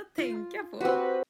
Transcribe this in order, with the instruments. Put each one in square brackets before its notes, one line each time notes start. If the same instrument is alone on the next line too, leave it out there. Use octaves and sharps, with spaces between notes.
[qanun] F4
[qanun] C4 F#4 [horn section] G4 B4